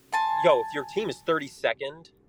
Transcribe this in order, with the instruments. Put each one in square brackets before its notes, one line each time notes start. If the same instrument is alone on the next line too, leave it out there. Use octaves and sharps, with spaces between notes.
[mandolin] G#5 A5 C6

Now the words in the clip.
yo, if your team is 32nd